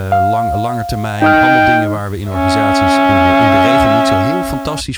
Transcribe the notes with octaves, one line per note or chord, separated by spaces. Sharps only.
F5
D#4 D#5 G5 F6
C#4 E5